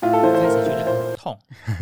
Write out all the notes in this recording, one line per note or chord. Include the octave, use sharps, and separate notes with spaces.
A2 F4
A4
E3 C5
C5
A2 A#4
E3
A#2 C5